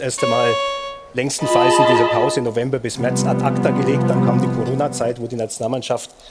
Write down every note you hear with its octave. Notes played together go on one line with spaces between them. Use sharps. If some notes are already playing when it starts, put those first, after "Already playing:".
C#5
F4 G#4 D#5 A5 B5
C3 F3 G3 B3